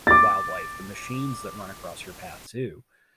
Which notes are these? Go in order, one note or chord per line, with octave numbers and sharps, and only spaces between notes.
D6 A6